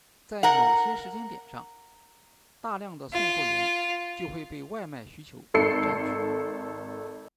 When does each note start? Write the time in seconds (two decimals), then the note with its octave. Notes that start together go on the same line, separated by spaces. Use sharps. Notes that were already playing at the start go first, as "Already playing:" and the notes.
0.43 A#4 F#5
3.13 F4
5.54 G#1 A4 C7 C#7